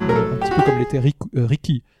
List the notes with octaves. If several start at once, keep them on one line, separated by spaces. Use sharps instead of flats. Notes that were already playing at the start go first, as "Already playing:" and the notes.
Already playing: A2 F#3
A#4
A4
G4
F#4
G4
G#4